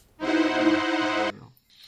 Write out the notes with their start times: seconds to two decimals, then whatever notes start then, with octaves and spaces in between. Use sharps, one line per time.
0.18 D#4 E4 C5 F#5